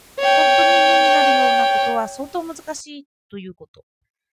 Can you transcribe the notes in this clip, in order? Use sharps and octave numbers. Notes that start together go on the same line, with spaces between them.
C#5 G5